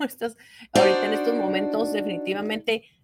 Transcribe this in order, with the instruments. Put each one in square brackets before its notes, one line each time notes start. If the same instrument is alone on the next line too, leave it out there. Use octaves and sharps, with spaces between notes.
[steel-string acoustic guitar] D4 D#4 F#4 C5 D5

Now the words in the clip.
Estos, ahorita en estos momentos definitivamente